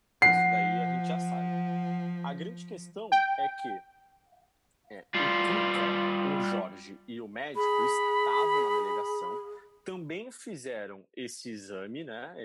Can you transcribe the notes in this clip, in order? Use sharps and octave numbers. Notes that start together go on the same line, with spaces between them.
F3 F#5 C7
G5
G3 F4
G#4 B5